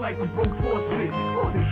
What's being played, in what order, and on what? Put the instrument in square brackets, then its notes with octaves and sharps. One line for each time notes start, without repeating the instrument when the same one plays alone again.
[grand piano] G#2 [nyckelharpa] A#4
[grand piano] G#2
[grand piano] G#3 [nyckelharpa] C#5
[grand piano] D#3
[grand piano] G#2 [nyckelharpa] C5
[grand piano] G#2